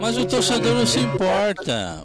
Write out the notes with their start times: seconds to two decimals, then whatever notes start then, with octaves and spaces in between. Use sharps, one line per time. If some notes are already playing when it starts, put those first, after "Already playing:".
Already playing: C#3 F#3
0.52 D#3
0.63 C#3
0.79 A#2
0.95 C#3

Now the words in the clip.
Mas o torcedor não se importa.